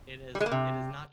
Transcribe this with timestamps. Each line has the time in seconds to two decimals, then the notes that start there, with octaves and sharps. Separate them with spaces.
0.35 G3
0.40 G#3
0.46 A#3
0.51 C3